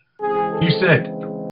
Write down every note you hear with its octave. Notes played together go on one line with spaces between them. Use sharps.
C#3 E3 G#3 C4 G#4
A4